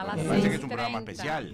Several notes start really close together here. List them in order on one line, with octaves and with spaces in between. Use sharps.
D#4 G3 B3 G#3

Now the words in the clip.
A las Me parece que es 6:30. un programa especial.